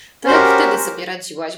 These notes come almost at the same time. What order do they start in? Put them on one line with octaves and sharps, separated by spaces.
C#4 C5 F#4 A#4 G4